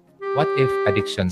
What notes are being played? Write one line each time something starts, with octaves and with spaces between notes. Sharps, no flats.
G4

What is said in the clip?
What if addiction